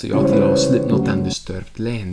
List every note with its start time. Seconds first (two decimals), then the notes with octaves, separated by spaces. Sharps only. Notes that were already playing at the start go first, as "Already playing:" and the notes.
0.13 C#2 C#3 E3 G3 C#5
0.23 C5
0.32 B4
0.42 C5
0.52 C#5
0.91 D2 C#3 F#3